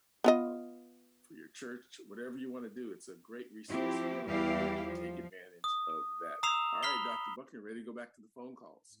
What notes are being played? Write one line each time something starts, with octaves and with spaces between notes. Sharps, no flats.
B3 F4 D#5
F3 C4 E4 G4
E2 E3 G3 E4 G4 F5
F3
D#6
A#5 D#6 E6 C7 E7 F7
B5 F6 B6 C7 G7